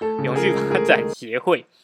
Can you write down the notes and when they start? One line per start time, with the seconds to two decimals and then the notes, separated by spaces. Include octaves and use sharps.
0.01 A3 A4
0.18 C#3
0.36 F3 G#4 A#4
0.53 C#2
0.70 A3 G#4 A#4
0.89 D#3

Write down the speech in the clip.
永续发展协会，